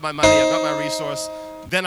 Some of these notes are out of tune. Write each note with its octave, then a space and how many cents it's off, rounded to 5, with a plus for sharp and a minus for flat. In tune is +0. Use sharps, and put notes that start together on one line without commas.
D#4 +20 C5 +20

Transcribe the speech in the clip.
my money, I've got my resource, then